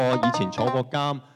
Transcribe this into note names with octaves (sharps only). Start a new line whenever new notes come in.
D#4
F4
D#4
D4
C4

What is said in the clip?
個以前坐過監，